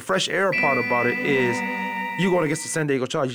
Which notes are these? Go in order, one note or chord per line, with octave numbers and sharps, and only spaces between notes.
G3 B3 B6 D7 E7
A#5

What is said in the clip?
fresh air part about it is you're going against the San Diego Chargers.